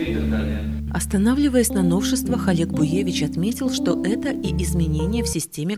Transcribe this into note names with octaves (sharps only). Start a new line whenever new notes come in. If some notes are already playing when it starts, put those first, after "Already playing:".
D2 D3 A3
C4
E2 E3 G3
C4
D4
C4
D4
E4
D2 D3 F3 A4
A#4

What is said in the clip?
и так далее. Останавливаясь на новшествах, Олег Буевич отметил, что это и изменения в системе